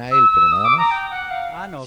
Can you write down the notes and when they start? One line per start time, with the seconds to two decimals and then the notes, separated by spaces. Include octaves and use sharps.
0.11 E6
0.32 E6
0.51 D#6
0.64 D6
0.78 A#5
0.91 G5
1.10 F#5
1.30 F5